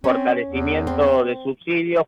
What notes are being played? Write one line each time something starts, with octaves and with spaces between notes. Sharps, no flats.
C4 C#4
E2
C4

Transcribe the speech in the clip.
fortalecimiento de subsidios